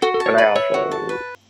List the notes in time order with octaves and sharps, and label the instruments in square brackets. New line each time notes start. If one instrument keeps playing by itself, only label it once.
[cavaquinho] F#4 [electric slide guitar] A4
[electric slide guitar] A4
[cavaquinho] A5
[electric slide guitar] C#5
[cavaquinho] B4 [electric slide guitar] D5
[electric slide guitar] C#5 [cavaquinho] E5
[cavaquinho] F#4
A5
B4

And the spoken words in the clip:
But I also